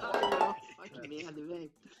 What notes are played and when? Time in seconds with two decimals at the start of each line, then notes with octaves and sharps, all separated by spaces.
0.14 C5
0.23 B5
0.32 C#5
0.41 A5